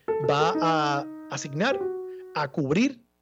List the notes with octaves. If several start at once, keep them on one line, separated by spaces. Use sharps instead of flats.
A4
A4
A4
D#4
G4
F#4